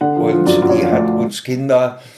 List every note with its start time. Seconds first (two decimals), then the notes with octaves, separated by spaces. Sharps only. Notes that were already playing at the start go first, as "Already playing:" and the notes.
0.01 D3 F#5
0.16 F3
0.31 F3
0.46 F#2 D5
0.62 F#2
0.69 C#5
0.76 F3
0.84 F5
0.92 D2 D5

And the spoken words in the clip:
und die hat uns Kinder